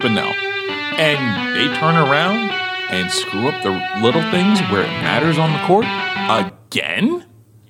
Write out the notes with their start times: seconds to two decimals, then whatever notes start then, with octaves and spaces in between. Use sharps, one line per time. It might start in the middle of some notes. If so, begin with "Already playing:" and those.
0.01 G4
0.69 D4
0.92 D4
1.14 C#4
1.37 B3
1.72 G4
2.06 G4
2.28 G4
2.51 F#4
4.11 A3
4.34 G3
4.56 F#3
4.79 E3
5.02 D3
5.25 E3
5.48 G3
5.82 G3
5.98 F#4
6.16 G3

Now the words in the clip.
Bonnell, and they turn around and screw up the little things where it matters on the court again.